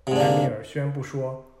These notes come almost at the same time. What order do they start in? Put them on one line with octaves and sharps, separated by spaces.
C3 G#2 D4 A#3